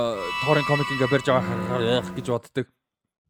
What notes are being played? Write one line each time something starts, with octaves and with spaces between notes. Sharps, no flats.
B5 C#6 D6 E6 F#6
F#2 E3 F3